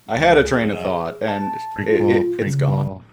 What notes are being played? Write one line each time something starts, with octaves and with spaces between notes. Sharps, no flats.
C#2
G#4
A5
F4
C#3